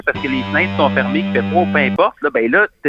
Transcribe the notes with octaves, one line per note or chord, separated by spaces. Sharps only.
G2 B5